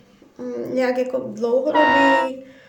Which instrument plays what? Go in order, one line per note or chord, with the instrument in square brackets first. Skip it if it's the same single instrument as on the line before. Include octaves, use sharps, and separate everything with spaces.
[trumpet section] C#4 E4 F4 B4 A#5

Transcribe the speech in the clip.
mm, nějak jako dlouhodobý,